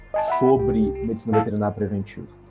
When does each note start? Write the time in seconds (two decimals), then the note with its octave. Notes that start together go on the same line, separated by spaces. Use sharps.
0.14 D#5 G#5 A5
0.28 E5 F#5 B5
0.57 C2 G4
1.31 A2 E4 A4 F5 A5 E6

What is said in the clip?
sobre medicina veterinária preventiva.